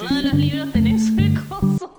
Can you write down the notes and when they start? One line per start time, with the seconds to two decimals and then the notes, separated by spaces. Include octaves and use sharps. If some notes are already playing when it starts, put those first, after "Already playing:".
0.10 C#4
0.24 C#4
0.32 G2 D3 D4
0.53 C#4
0.75 F2 C#3 A3
1.19 G2 D3
1.62 D3 G3